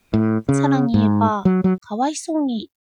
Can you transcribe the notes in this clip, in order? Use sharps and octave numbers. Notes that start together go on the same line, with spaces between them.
A2
C#3
G#2
F#3
F#3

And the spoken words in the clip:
さらに言えば、かわいそうに